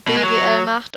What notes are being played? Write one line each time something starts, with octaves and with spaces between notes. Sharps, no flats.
B2
G#3
F#3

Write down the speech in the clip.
BWL macht